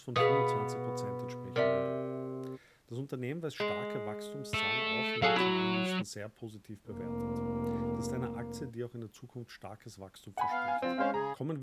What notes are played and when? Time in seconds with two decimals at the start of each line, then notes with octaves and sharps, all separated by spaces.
0.16 B2 B3 G#4 F5 D#6
1.56 C3 A#4 D5 E5
3.60 G#3
4.54 A4 E5
5.22 F#3 G#4 A4 F5
5.36 E4 F#4
6.88 F1 A#3
10.37 F#5 G#5 B5
10.51 B3 F5
10.68 G#5
10.82 F3 C4 F4
10.98 G#3 C#4 C5 F5
11.14 C#3 G#4 A#5